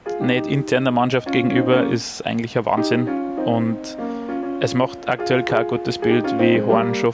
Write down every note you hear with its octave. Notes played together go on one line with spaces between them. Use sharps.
F4 G#4
D#4 G4
D#4 G4
C#4 F4
C#4
C4 D#4
A#3 C#4
D#4 G4
C#4 F4
C4 D#4
A#3 C#4
C#4 F4
C#4 F4
F4 G#4
F4 G#4
G#4
D#4 G4
C#4 F4
C4 D#4
G#3 C4
G3 A#3